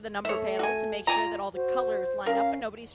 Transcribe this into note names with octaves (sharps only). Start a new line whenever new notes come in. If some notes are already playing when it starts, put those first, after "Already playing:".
A3 C#5 E5
F#4 G#5
F4 D5 G#5 A#5
F#4 C5
C#4 A#4 F5